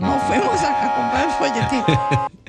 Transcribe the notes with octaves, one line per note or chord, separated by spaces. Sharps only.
C#4 F#4 A#4 D#5 G#5
C#4 G#4 C5